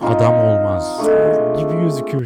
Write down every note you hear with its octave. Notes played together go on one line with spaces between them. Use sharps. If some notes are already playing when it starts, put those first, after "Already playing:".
F3 C4 D#4 F4
G#3 A3 D4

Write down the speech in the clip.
adam olmaz. gibi gözüküyor